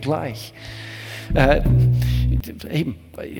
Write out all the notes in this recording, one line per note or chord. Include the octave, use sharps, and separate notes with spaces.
D1 C#2
B1 B2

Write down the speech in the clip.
gleich äh, eben,